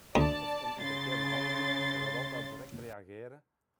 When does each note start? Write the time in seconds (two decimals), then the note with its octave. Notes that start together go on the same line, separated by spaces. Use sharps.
0.15 D2 D5 A5
0.80 C#3 C6 A6